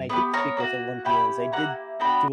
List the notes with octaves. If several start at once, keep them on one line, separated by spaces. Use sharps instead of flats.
B3 E4 G4 B4
A#4 C#5
A#3 D4 F#4
C#4 E4 G4 G5 B5
A#3 E4 G4 F#5 A#5
B3 D4 F#4 G5 B5